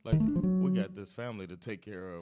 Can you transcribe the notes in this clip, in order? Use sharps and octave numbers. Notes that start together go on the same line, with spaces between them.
D#3
A3
D4
F3
F#3